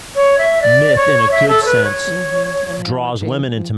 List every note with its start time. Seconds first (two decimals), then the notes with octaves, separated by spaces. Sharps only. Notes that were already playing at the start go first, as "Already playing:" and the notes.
0.16 C#5
0.38 E5
0.62 D5
0.96 C#5
1.31 E5
1.48 A4
1.62 C#5
1.65 B4
1.84 C#5